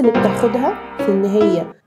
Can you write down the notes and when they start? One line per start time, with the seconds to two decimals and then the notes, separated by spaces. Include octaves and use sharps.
0.04 A#3
0.14 C2 C3 G3 A#3 C4
0.99 C#4
1.41 E4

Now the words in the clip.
اللي بتاخدها في إن هي